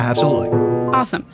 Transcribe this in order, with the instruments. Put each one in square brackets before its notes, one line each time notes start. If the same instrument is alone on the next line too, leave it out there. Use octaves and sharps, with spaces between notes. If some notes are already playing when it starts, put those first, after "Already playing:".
Already playing: [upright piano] B2
[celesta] F4 A4 D5 G5 A#5
[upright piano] B2 [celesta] F4 G#4 B4
[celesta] C6